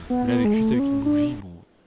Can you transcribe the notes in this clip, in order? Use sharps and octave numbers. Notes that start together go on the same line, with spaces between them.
B3
B3
G#3
A3
B3
C#4
D4